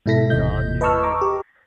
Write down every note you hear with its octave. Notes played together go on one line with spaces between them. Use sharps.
G#2 B2 E4 A4 A#6 B6
G1 E2 C3 D#5 G6
B4 D#5 A5 C#6 E6 F6
A#5 C#6 D6
G4